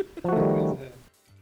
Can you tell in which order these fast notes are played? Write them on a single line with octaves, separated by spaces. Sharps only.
F3 F#4 A3 D#3 G3